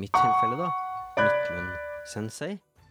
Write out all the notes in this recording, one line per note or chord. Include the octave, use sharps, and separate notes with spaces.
F#5 C#6
D5 B5 F#6 G#6